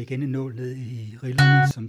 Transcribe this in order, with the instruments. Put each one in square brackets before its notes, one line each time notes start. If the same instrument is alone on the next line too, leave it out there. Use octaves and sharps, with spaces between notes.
[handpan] C#3 [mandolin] F#4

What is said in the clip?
igen en nål ned i rillerne, som